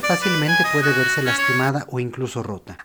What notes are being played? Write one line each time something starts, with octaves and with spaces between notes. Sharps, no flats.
D5
B4
G#5
D#5
F#4
C#4
C#5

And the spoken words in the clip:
fácilmente puede verse lastimada o incluso rota.